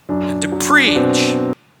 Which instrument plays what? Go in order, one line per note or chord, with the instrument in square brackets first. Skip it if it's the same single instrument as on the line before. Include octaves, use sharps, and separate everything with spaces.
[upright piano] F#2 [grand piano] D4
[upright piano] F#3
[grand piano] D4
[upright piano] B2 [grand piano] C4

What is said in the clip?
and to preach.